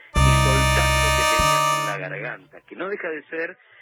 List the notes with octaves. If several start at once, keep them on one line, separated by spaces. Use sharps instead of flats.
C2 D#4 D5
D3